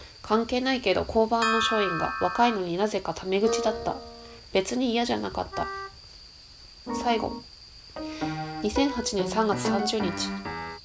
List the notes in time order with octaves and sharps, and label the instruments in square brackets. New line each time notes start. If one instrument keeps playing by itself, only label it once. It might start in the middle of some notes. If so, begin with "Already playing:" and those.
[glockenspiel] C#6 D#6 E6 G6 A6 D#7
[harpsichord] A#3 D#4
[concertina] G4
[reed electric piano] A3 B3 D4 A#4 A#5 C#6
[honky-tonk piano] D#4
D#3
B4
F#3
B2
A3
F#5
G2
E2